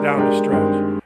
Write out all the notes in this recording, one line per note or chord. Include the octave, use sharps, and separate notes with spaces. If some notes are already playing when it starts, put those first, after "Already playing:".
Already playing: G#3 D4 G4 A#4
G#3 D4 G4 A#4
G2 D#3 G#3 C4 G4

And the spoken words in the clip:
down the stretch.